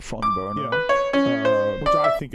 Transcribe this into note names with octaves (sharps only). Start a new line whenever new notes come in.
D6
B4
C#5
C#4
C5
D5
E5